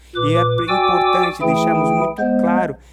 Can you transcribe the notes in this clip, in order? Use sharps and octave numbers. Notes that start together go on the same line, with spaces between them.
A#2 B4 D6
F#4 D5 G5 G#5 D6 E6
E3 A3 E4 G#4 G5
G#3 B3 C5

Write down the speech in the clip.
E é importante deixarmos muito claro